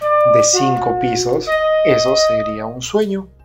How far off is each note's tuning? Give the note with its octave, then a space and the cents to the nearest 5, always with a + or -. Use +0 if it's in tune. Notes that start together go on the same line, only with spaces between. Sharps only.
D5 +30
F#4 -40
D#5 +5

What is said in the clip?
de cinco pisos, eso sería un sueño.